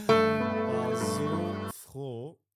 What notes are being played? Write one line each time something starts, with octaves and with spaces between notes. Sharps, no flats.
G2 A3
B3
F3
G2
G2